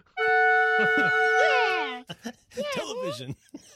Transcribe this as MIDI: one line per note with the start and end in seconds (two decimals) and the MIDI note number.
0.18 1.97 69
0.18 1.97 78